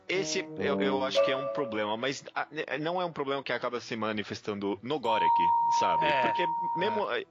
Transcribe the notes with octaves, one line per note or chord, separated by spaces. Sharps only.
D#3
G2
C#5 E5 D6
A#5 B5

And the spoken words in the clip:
Esse eu, eu acho que é um problema, mas a, não é um problema que acaba se manifestando no Gorek, sabe? É, Porque mesmo, é.